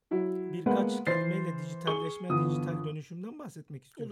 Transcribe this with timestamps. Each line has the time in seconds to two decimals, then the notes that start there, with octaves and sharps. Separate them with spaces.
0.11 F#3 E4 F#4
0.66 G#3 A#3 B3 B4 F#5
1.07 E3 C5 A6 C7
1.87 G#4 C#6 G7
2.29 G1 E3 F3 B3 D#6